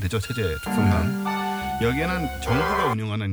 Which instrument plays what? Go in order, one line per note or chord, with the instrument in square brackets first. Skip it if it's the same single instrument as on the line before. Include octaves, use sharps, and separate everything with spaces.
[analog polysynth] F6
[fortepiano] D3 A#3 [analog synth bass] G3
[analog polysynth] F#5 [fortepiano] A5 D6
[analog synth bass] C#2
[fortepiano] C4
[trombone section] F#2 C3 G4 [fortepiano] A#4 [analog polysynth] B4 B5 C6